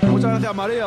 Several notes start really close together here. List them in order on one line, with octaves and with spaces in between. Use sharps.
G3 B2 C4